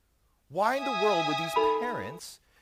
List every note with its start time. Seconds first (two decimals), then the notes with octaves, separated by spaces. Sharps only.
0.74 E5 G#5 D#6
1.56 D#4 A4 B5